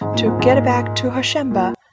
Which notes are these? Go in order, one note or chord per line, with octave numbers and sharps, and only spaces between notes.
G#2
A#2
G#2
G#2
A#2
A#2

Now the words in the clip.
to get back to her chamber,